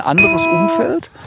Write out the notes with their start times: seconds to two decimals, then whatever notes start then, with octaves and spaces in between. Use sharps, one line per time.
0.18 E4 D#7